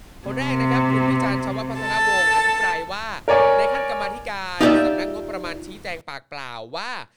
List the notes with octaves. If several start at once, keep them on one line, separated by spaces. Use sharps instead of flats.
C3
A4 A5
A#4 C#5 D5 G#5
D#4 F4 G4 C#5 D5 E5